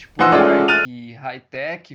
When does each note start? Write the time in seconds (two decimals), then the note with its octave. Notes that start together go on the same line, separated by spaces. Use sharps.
0.19 E3 F3 D#4 F#5 C6 E6
0.32 G#3 A3 C#4 F4 D5
0.68 F6 F#6 A6 D#7 F7